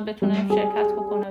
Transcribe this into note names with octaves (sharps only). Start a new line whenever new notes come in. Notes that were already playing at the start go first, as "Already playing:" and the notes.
G3
G#4